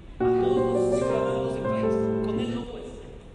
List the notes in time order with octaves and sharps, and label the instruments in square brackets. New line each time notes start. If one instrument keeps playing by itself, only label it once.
[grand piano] A#2 F#4
F#3 G4
F#4
A#2 C5
F#3 D5
C3 D5
C5
G3 A#4
C5
C3
G3
A2 C5
G3 A4
A2
G3
A#2